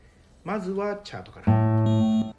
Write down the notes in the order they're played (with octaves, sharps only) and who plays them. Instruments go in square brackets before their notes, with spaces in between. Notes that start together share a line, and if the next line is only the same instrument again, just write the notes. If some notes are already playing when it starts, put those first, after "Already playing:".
[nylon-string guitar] A2
[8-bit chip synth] A3